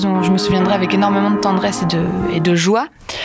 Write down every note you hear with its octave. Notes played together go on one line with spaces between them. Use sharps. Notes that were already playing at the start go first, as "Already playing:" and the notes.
Already playing: D#3
G#2
G#3
A#1
D#3
G#2
G#3
A#1
C4
G3
F4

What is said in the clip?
dont je me souviendrai avec énormément de tendresse et de, et de joie.